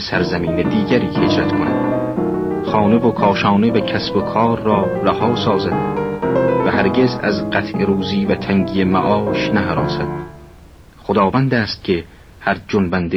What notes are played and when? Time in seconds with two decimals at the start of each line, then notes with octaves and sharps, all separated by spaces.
0.14 F1 D#2 D3 F3 A#3 E4
0.47 D#4
0.64 F#2 C#3 F#3 D4
0.90 D4
1.15 G#1 G2 D3 F3 D4
1.28 D#4
1.41 D4
1.53 D4
1.66 C2 B2 G#3 C4 D4
1.84 D4
1.91 D#4
2.16 F#2 D#3 F#3 A3 F4
2.34 F#4
2.51 G4
2.67 E2 B2 F#3 A#3 C#4 C#5
2.84 C#5
3.01 C#5
3.18 A#1 A2 F#3 A#3 D5
3.68 B1 A2 E3 G#3 C4 D5
3.81 C5
3.94 A#4
4.07 B4
4.19 E2 B2 G#3 B3 D5
4.45 C#5
4.70 A#1 A#2 F#3 A#3 D5
4.83 C5
4.95 G4
5.08 G4
5.20 G#1 G2 D3 G#4
5.46 G4
5.71 D#2 D3 G3 G#4
5.96 A#4
6.22 E1 E2 C3 F3 A#4
6.35 C5
6.48 B4
6.60 A4
6.73 C2 B2 G#3 B3 G#4
7.24 G#2 E3 G#3 C#4
7.74 F#1 F#2 C#3 G#4
8.00 G#4
8.25 B1 B2 G3 G4
8.58 E4
8.76 C2 C3 D#3 F4
8.92 F#4
9.02 B4
9.10 A#4
9.26 E1 D2 C3 D#3 F#3 C5
9.77 D2 D3 F3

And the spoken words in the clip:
سرزمین دیگری هجرت کند خانه و کاشانه و کسب و کار را رها سازد و هرگز از قطع روزی و تنگی معاش نهراسد. خداوند است که هر جنبنده